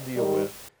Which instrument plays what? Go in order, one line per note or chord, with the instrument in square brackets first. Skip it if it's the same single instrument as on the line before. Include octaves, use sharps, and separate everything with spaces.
[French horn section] D#3 G3